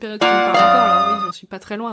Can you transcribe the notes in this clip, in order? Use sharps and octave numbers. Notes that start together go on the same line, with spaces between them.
A#3 F4 D5 F#5
F#2 D5 F5 D#6